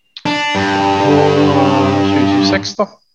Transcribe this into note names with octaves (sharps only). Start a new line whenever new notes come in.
D4
G2